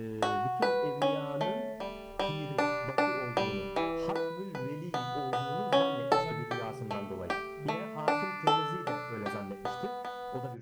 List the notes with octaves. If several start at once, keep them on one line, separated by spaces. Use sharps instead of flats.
F#4
B4
C#4
A3
G3
G3
D4
D4
G3
E3
B4
B4
B3
B3
C#4
A4
G4
A3
G4
A3
D4
A4
D4
G4
B3
B3